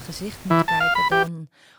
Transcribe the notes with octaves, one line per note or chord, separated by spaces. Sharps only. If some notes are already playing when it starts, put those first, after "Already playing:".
E3
A5
F5
B5
G4